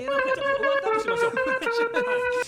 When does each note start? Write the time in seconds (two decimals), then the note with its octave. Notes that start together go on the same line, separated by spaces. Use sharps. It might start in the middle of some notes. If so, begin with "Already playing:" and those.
0.08 C#5
0.19 C5
0.41 C#5
0.63 C#5
0.86 A4
1.08 A#4
1.37 C5
1.66 A#4
1.96 B4